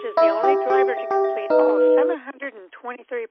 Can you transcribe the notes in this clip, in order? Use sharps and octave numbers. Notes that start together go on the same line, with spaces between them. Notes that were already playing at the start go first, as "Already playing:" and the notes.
Already playing: G#4
E4 E5
G4 E5
G4 G#4
E5
G4
E5
D#4 B4
B4